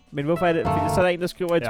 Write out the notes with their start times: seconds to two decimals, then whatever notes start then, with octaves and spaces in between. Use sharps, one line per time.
0.36 E5
0.65 F#2 D3 D#3 A3 A#3